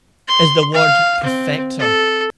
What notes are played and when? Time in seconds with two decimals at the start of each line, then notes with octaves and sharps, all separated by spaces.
0.28 C6
0.74 F5
1.23 C4
1.79 A4